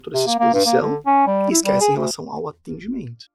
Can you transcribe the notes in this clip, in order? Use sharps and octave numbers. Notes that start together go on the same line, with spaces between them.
C3
A#3
A#3
G2
A#3
D3
C#4
G3
E4
G3
G#4
D2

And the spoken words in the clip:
toda essa exposição. E esquece em relação ao atendimento.